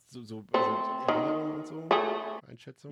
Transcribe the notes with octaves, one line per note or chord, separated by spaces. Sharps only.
A3 C4
D#3
A3 G#4